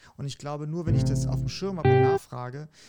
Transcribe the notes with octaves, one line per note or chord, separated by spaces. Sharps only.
A1 A2 C3
G#2 C3 G4